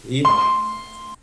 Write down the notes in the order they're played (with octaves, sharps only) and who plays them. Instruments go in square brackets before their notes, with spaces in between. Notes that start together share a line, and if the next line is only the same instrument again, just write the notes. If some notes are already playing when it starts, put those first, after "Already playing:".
[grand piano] C6